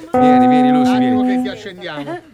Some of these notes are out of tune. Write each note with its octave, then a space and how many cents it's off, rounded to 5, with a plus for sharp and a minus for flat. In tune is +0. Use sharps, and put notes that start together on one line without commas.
B3 +35